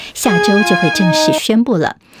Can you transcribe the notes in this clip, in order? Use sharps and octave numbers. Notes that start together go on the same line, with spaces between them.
G#4 G#5
F4
D#4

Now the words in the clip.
下周就会正式宣布了。